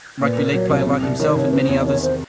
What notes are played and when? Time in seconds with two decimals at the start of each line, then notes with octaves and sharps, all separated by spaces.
0.21 A#2 B4
0.37 A#3
0.53 F#3 C#5
0.70 C2 C#5
0.87 C3
1.03 C2 D5
1.19 D#3 C#5
1.36 C2 C#5
1.52 C3 B4
1.60 C5
1.68 E2 C#5
1.77 D5
1.85 D#3 C#5
2.02 C5